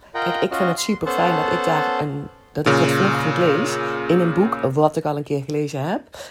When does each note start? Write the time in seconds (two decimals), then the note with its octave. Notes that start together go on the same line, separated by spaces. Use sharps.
0.15 F4 A#4 D#5 F#5 G5
0.51 C#4 F4 F#4 D#5
0.78 C6
1.06 B3 C#4 A4 C5 F#5 A5
2.66 A#2 C#3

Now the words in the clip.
kijk, ik vind het super fijn dat ik daar een dat ik dat vanochtend lees in een boek wat ik al een keer gelezen heb.